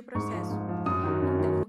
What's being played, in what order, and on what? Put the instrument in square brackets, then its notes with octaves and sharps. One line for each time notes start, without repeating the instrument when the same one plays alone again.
[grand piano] G#2 C#6
F3
G#2
F3
F#2 D#6
D#3 F#3
F#2
D#3 F#3